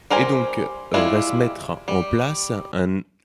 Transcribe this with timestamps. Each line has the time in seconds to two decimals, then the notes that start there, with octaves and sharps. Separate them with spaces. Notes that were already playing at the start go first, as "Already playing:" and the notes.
0.10 G3 A#4 C5 G#5
0.94 G3 G#3 E4 F4
1.88 G3